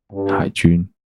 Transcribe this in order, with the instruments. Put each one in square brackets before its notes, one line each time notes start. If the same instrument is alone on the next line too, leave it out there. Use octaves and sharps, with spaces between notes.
[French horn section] G2